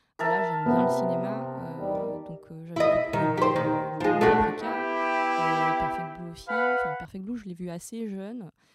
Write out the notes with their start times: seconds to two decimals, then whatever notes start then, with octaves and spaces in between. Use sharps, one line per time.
0.19 A#4 E5 A5
0.66 C3 B3
1.78 D#3 G3
2.76 E4 D#5
3.13 D#3
3.37 G4 C5
3.56 D#3
4.00 F3 G#3
4.21 A3 D4 F#4
4.61 B3 E4 G4
6.48 B4 F5 F#5 G#5 B5